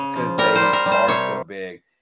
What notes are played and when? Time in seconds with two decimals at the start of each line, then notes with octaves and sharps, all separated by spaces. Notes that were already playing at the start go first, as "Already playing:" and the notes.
Already playing: C#3
0.16 F3
0.38 G3 A#4
0.55 C5
0.62 G3
0.73 A#4
0.86 G3
0.91 C5
1.08 C3 C#5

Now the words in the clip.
because they are so big.